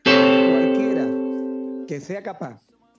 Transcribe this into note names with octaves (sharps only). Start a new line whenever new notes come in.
C4 G4 A4 C5 C#5